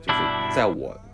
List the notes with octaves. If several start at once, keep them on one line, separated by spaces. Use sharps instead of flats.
B2 G3 D4 E4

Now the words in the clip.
就是在我